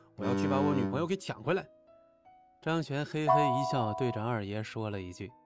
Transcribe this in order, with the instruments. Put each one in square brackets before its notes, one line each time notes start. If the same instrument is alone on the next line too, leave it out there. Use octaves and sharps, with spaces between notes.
[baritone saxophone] G2
[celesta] E5 F#5 B5 C#6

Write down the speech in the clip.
我要去把我女朋友给抢回来。张璇嘿嘿一笑，对着二爷说了一句。